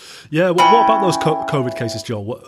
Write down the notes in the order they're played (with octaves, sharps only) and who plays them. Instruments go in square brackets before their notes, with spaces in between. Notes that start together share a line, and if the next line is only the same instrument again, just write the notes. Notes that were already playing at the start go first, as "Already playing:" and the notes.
[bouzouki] E3 C#4 G5 [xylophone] B5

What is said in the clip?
Yeah, what, what about those COVID cases, Joel?